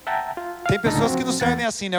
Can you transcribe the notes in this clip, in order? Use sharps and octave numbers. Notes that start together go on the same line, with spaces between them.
E5 F#5 G5 A5 A#5
F4
F5 F6
C#2 A2 D3 D#4 A4 A#5
F3 C4 F#4
E2 B3 F#5 A6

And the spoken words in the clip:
Tem pessoas que nos servem assim, né?